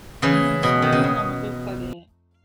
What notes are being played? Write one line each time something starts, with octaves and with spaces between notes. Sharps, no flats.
C#3 E3
B2
D#3
C#3
B2